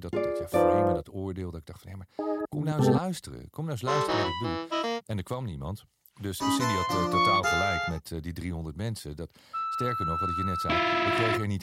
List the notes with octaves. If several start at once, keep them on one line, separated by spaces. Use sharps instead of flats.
F4 G#4 D5
F3 D#4 B4 D5
D#4 G#4
D3
C3 G#3 B3 G4 A4
G3 A4 C6
E3 F#3 D#4
B5
E3
E4 D#5
A#3
G#3 C#4 D#4 B5
B4 E5 A5 C6
F3 D4
C#6
G#4 A4 F5
E6
E4 F4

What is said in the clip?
dat, dat ja, framen, dat oordeel, dat ik dacht van, hé, maar kom nou eens luisteren. Kom nou eens luisteren wat ik doe. En er kwam niemand. Dus Cindy had uh, totaal gelijk met die 300 mensen. Dat, sterker nog, wat ik je net zei, we kregen er niet